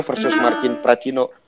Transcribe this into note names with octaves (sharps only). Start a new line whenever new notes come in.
A3
E4
D#4
E4
D4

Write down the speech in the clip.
versus Martin Pracino.